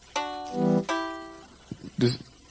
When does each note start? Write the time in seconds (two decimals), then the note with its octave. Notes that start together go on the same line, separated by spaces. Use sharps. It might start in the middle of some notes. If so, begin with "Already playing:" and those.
0.16 D4 F#4
0.52 E3 G3 B3
0.89 E4 G4